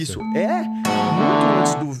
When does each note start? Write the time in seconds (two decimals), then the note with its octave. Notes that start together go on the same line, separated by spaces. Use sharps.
0.20 A3
0.85 G#2 F#3 B3 F#4 A5
1.17 D3 E3 B3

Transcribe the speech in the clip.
Isso. É, muito antes do-